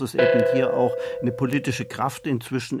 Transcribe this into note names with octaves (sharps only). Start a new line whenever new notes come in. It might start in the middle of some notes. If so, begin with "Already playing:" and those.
B4 C5 E5